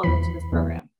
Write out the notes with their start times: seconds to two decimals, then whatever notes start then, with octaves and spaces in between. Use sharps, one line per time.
0.03 E2 E3 B5
0.52 E2 E3